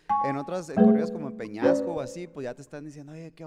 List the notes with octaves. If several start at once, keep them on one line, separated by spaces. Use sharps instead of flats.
G#5 C#6
G3 A3 G#4 B4
C#4 F#4 B4 C5 D5